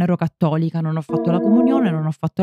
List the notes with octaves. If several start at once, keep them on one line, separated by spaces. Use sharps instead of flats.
A#3 E4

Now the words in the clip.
ero cattolica, non ho fatto la comunione, non ho fatto